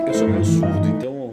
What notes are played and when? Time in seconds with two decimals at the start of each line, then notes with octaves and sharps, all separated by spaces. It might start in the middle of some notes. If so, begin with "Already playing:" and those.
Already playing: E4 E5
0.10 A3 D#4 A4 C5
0.27 G2
0.45 E3 A3
0.62 G2 D#4 D#5
0.80 E3 A3